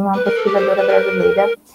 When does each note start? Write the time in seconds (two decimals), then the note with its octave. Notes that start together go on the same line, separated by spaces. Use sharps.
0.14 B4
0.24 A#4
0.35 A4
0.45 G4
0.56 C5
0.77 B4
0.88 A#4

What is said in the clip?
uma pesquisadora brasileira,